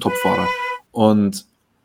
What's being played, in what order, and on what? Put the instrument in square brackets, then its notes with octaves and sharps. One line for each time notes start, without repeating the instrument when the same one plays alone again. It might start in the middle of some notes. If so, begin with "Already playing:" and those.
[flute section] B4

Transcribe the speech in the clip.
Topfahrer. Und